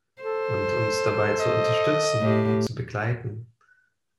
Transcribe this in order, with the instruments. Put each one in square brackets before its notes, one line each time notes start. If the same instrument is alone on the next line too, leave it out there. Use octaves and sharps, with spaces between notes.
[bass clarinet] A4 [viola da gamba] C5
[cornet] D#5
[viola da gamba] A2 G4